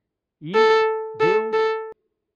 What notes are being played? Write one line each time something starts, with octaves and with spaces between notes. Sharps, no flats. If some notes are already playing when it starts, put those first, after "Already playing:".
A4
A4
A4